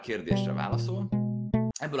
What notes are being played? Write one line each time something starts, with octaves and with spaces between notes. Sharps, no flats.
B2 G3
A#2
B2 G#3
B2 A3